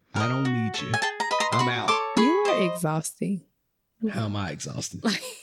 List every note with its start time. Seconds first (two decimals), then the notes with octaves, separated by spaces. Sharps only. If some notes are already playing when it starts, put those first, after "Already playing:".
0.16 A#4 D#5
0.45 F#4
0.74 A4 C#5
0.94 G#5
1.02 G#4 G5 A5
1.20 A#5
1.31 B4 D#5 B5
1.40 A#5 C6
1.52 C6
1.59 F#4 B5 C#6
1.88 A4 C#5 C6 D6
2.17 G#4 B5 C#6
2.45 C5 D#5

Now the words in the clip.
I don't need you. I'm out. You are exhausting. How am I exhausted?